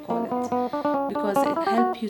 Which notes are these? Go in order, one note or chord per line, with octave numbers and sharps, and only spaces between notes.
A#3
B3
B3
D4
D4
C#4
D4
C#4
D4
E4
G4
F#4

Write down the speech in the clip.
call it because it helps you